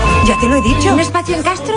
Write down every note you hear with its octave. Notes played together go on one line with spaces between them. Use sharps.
C6 E7